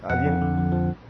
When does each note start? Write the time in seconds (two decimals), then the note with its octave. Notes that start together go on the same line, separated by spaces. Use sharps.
0.10 F2 F#5
0.26 F2
0.41 D3
0.58 F3
0.72 F3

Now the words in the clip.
alguien